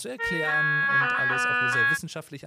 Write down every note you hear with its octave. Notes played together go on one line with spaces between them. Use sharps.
A#4
C#4
C#4
B3
C#4
B3
C#4